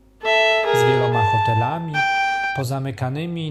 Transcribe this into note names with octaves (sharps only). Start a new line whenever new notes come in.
A4 E5
G#4 A#4
A5
G5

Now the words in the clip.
z wieloma hotelami, pozamykanymi